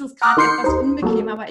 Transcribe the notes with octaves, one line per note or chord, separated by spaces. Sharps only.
F#5 A#5 D6 D#6 F6 F#6
D#3 D#4 C6 G6 C7 C#7
D#2 D#4 C5
F#3 A3 A#3 A4